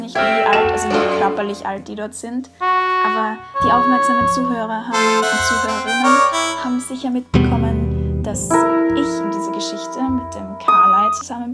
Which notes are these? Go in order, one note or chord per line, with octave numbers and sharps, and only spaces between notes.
A3 C4 G4 E5 F6 G#6
F#4 A5 F6 E7
F#2 F4 A4 D5
F#4
C#5
F4 A4 C5
C5 E5 F#5
C4
G5
A#4 C#5 D5
E4
D#2 B2 G3 B3
E4 A#4
D#6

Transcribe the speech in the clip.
nicht, wie alt, also wie körperlich alt die dort sind. Aber die aufmerksamen Zuhörer haben und Zuhörerinnen haben sicher mitbekommen, dass ich in dieser Geschichte mit dem Carly zusammen